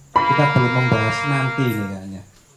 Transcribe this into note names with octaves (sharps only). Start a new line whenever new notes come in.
A#3 B5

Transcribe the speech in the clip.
Kita belum membahas nanti ini kayaknya.